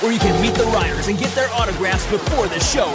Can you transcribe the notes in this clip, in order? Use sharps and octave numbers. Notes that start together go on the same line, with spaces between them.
F#2 D3 F3 F#3 C#4 G5